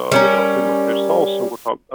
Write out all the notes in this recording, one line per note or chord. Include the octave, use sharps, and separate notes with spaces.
G3 C#4 A#4